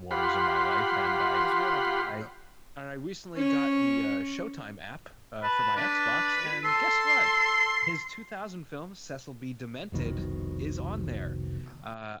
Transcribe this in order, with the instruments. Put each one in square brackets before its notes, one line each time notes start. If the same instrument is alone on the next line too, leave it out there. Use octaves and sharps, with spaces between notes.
[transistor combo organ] F4 G4 F#5 B5 C6
[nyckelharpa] C#4 C#5
[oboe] B4 [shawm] A5
[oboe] D4 [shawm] B4
[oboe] A4 [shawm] C6
[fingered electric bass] F1 C2 B2 D#3